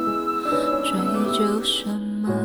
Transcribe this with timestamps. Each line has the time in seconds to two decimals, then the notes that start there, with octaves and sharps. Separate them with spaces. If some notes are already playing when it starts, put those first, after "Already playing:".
Already playing: E6
0.45 D4
0.72 C#4
0.99 B3
1.07 A3
1.14 B3 D6
1.25 G4 E6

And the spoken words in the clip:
究什么